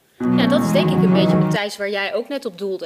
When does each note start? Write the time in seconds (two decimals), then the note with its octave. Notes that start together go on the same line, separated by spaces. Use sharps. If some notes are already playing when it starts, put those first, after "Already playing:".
0.20 B2 F#3
0.38 A3 C#4
0.56 E2 G#3
0.74 D#3 F#3
0.93 C#3 F#3
1.12 E3 G#3 D#4
1.30 D#3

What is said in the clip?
Ja, dat is denk ik een beetje, Matthijs, waar jij ook net op doelde.